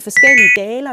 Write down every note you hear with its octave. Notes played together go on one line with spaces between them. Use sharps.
B6
C#7
D#7